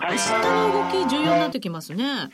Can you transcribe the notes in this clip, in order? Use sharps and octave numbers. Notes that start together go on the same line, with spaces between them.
G2 G3
A2 A3
F2 F3
E3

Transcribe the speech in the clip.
明日の動き重要になってきますね。